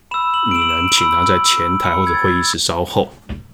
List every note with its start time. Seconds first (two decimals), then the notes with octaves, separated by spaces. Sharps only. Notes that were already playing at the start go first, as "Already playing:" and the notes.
0.11 B5 E7
0.14 E6
0.34 F#7
0.51 D7
0.55 E7
0.62 F#7
0.69 E7
0.77 D7
0.97 B5 E6
1.84 B5 E6 C#7
2.07 G#6
2.14 A6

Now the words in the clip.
你能请他在前台或者会议室稍后。